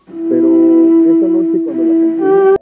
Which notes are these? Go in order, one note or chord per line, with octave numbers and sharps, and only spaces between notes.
E4
E4
G4